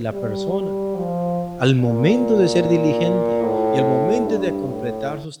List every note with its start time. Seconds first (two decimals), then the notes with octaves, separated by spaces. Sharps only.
0.12 G3
0.96 F3
1.77 A#2
3.43 A2
4.24 G2
4.67 A2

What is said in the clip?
la persona, al momento de ser diligente y al momento de completar sus